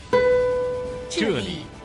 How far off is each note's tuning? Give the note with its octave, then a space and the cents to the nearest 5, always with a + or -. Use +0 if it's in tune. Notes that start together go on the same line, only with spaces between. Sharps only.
B4 +20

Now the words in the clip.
这里